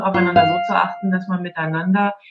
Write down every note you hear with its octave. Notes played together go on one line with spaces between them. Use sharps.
F4
F5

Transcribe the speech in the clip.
aufeinander so zu achten, dass man miteinander